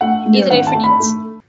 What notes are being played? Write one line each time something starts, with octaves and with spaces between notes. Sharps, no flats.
A3 F#5
A3
G#1 F#5
A5
A3
B5
A3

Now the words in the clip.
Iedereen verdient